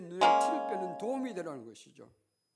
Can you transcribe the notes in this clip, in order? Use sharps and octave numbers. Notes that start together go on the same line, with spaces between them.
G#3 A#3 C#4